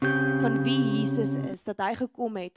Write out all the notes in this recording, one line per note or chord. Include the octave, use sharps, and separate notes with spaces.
C#3 C4 G4 G6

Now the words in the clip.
van wie Jesus is, dat hy gekom het.